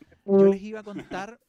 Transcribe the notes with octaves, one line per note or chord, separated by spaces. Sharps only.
G3